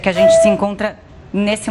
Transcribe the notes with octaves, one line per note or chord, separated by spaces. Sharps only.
E5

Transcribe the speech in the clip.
que a gente se encontra nesse